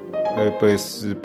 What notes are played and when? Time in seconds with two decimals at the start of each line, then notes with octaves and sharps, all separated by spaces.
0.13 D#5
0.25 G#5
0.37 C5